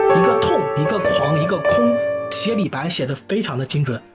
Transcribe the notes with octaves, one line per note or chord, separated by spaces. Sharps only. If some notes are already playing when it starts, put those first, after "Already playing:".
Already playing: G4 A4
C#5
C#5
D5
D5
D5
D5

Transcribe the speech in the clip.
一个痛，一个狂，一个空，写李白写的非常的精准。